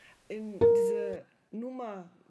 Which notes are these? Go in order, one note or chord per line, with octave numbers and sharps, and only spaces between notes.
A#4